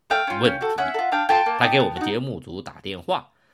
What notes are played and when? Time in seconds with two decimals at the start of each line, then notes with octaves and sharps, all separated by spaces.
0.10 A3 F5 G5
0.27 C#4 F4
0.45 C#4
0.61 F#4 A4
0.78 C#4 E5 F#5
0.94 A4
0.99 F4
1.12 D4 F5 G5
1.29 F4 A4 G5 A5
1.46 A#3
1.63 D#4 G4
1.80 B3
1.96 D#4 F#4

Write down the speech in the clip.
问题。他给我们节目组打电话，